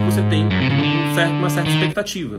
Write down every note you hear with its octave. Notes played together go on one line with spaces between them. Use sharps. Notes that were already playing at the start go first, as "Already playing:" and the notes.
Already playing: G#2
F#2
C3
C#3
D3
D#3